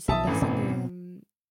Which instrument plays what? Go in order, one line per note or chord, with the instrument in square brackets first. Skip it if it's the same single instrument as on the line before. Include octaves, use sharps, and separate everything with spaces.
[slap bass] B1 D#3 F3 [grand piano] E5 A5 D#6
[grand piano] G#1 F#2 E3 [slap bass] A3
[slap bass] B2 C4